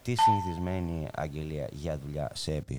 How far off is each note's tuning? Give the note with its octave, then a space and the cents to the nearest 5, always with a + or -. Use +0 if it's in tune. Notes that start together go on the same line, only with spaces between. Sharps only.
A5 +20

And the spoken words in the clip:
Τη συνηθισμένη αγγελία για δουλειά σε